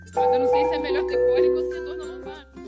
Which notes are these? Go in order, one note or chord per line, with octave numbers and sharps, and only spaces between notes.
B4 G5 A5
B4
G#5 A#5
D#4
F#4
B4
F#4